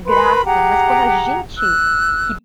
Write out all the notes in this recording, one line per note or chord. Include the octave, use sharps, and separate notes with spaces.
A#4 B4 B5 C6
G4 G#4 F#5 A#5
E6 F#6